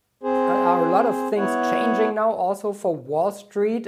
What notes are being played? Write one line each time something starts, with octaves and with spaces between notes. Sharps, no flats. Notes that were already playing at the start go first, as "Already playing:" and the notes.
C4 G#4 C5
B3 E4 C#5 F#5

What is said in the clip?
are a lot of things changing now also for Wall Street?